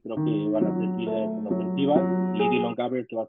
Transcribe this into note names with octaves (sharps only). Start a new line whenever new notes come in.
D#3
F#3
A3
F#3
F#3
G#4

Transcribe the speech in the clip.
creo que van a ser líderes en la ofensiva, y Dylan Gabbert, que va a